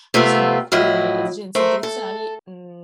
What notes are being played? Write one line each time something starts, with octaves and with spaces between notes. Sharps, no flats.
C3 A3 B3 F4
A2 F3 F#3 E4 D#5
A3 A#4 C5
A4